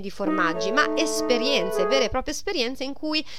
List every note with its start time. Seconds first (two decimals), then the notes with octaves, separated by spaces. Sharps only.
0.25 E3 D#4
0.54 A3 C#5
0.83 D#4
1.14 D#4
1.43 B4
1.72 G#4
1.89 A3